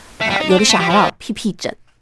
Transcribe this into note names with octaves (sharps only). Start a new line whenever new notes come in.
A3
G3
D#4
D4
C4
A3
G3
F3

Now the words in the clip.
呃有的小孩有屁屁疹